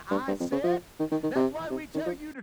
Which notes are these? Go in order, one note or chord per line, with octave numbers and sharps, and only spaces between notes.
G2
G2
F2
C#3
F3
D#3
D#3
D#3
C3
C3
D#3
F3